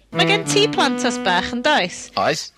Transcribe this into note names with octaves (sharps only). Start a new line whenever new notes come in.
E3
D3
B3